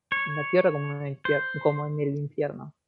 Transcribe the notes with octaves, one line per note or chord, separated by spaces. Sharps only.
C#5
C5